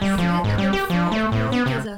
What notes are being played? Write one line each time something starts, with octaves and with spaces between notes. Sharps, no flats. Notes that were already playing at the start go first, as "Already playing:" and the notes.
G3
F3
G#2
G3
G4
F3
A3
A2
B3
C3